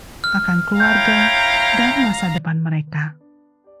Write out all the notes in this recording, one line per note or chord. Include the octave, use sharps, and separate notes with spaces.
F6
E4 C#5 F5 G5 A#5 G6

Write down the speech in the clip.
akan keluarga, dan masa depan mereka.